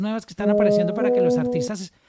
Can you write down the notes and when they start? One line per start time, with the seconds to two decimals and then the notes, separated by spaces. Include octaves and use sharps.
0.40 G#3
0.98 B3